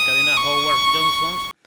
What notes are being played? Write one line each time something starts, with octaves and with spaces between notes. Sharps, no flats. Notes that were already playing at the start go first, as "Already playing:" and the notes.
Already playing: D#6
C#6